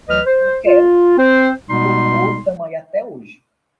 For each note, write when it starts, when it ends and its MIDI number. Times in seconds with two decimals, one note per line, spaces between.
0.09 0.20 38
0.09 0.20 52
0.09 0.20 54
0.09 0.20 71
0.09 0.20 75
0.09 0.20 89
0.26 0.57 72
0.66 1.15 65
1.18 1.51 60
1.18 1.51 72
1.69 2.41 47
1.69 2.41 55
1.69 2.41 56
1.69 2.41 59
1.69 2.41 63
1.69 2.41 84